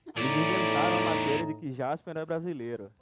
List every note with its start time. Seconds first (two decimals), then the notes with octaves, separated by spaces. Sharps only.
0.17 E2 A2 C#4 D#4 D5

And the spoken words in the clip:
Eles inventaram a matéria de que Jasper era brasileiro.